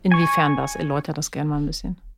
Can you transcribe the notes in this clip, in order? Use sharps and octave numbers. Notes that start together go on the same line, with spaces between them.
G#5 C#6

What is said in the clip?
Inwiefern das? Erläutert das gerne mal ein bisschen.